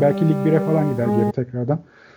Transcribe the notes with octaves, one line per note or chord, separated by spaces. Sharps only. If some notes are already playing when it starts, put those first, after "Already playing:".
Already playing: G3
G#3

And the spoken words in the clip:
Belki Lig 1'e falan gider geri tekrardan.